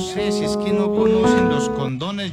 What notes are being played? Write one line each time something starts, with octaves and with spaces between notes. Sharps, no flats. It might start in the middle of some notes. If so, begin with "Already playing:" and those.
Already playing: F#3
G#3
G#3
G#3
A3
B3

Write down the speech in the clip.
sé si es que no conocen los condones,